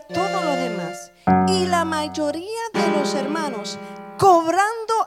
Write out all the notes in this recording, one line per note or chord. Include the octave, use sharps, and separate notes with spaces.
F3 D5 F5
F#2
F3 G3 G#3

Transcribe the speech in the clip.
todos los demás y la mayoría de los hermanos, cobrando